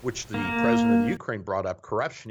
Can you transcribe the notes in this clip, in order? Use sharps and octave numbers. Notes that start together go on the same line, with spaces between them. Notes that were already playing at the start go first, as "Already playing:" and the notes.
A#3